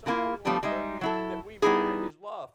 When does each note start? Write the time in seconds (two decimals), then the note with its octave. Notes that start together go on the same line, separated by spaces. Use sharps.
0.06 C#3 F3 A#3 E4 F4
0.45 F3 G3 A3 B3 D4 G4
0.63 G3 G#3 D#4 E5
1.01 F#3 E4 A4
1.62 G3 B3 D#4 E4 G#4